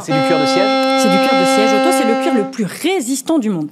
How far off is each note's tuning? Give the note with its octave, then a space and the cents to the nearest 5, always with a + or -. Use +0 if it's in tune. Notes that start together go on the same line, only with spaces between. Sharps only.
C4 +25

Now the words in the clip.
C'est du cuir de siège? C'est du cuir de siège auto. C'est le cuir le plus résistant du monde.